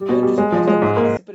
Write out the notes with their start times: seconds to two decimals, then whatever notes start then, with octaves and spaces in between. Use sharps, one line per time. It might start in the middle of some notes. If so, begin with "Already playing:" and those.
Already playing: G3
0.09 B2
0.23 G3
0.38 G#3
0.52 F3
0.67 G#3
0.82 G#2
0.97 A#3